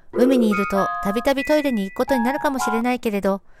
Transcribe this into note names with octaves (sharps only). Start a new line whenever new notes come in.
F4 F#4 A4 B4 C5
D#6 F6 C#7 D#7
F5 C6 D#6 G#6
B6 D#7
G#5 A#5 G#6
F#5 G#5 B5 C6 F6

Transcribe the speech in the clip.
海にいるとたびたびトイレに行くことになるかもしれないけれど、